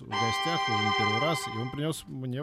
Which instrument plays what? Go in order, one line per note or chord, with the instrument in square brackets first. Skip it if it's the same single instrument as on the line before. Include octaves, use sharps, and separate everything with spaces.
[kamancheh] G4 C6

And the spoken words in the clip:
в гостях уже не первый раз. И он принес мне